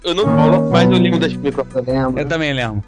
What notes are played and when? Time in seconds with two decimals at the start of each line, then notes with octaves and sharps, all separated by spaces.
0.24 D#3 A#3 C#4
0.70 B2 F#3 B3